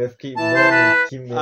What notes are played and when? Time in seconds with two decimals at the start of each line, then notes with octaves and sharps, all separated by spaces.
0.37 E3 A5
0.55 C5
0.71 B4